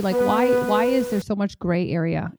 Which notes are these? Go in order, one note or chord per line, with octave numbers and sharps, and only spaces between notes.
B3 B4